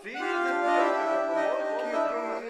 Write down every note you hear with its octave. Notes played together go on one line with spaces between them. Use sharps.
F#5
F4 G4 F5
G4
D4
D4 D#5
E4 G4 E5
D4
G4
D4
D#4 G4 D#5
G4
D4
D4
D4 E4 E5
D4
G4